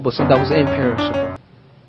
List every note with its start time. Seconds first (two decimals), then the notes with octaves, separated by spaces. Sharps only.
0.19 G1 F#2 D3 B3
0.35 G4
0.51 C#4
0.67 C#4
0.83 B3
0.98 D4
1.14 C#4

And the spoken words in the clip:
but something that was imperishable.